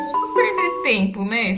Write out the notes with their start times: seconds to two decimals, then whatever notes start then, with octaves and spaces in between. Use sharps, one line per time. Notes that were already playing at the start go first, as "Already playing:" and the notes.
Already playing: D#4
0.14 B5
0.36 F#4 B4 B5
0.58 C#6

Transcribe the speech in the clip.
não perder tempo, né?